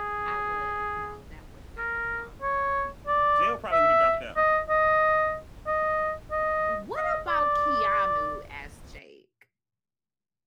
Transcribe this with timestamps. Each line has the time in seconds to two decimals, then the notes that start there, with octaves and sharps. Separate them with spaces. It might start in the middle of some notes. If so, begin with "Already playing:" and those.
Already playing: G#4
1.78 A#4
2.42 C#5
3.07 D5
3.72 E5
4.37 D#5
4.69 D#5
5.67 D#5
6.32 D#5
6.96 D#5
7.28 D5